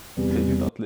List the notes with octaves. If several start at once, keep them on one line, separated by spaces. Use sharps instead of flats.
E2 C3 G3